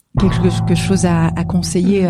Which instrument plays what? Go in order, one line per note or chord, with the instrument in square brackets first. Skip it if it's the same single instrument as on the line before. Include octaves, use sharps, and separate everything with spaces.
[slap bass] F1 A2 E3 F#3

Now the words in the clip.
quelque chose à, à conseiller Mhm.